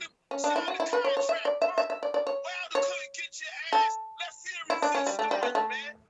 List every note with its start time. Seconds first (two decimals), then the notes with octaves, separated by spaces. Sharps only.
0.31 C#4
0.44 D4
0.56 E4
0.68 F#4
0.80 E4
0.93 B4
1.04 C#5
1.17 C#5
1.29 E5
1.45 D5
1.62 E5
1.78 E5
1.90 E5
2.03 D5
2.14 D5
2.27 C#5
2.75 C#5
3.73 A4
4.70 E4
4.82 D4
4.95 C#4
5.07 G3
5.19 A3
5.31 G3
5.43 B3
5.55 A3